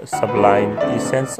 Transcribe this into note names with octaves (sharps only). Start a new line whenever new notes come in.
D2 F#5
B4
D3 F#3 B3
A4
E2
E5
D3 A3 C4 D5
B1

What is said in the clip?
sublime essence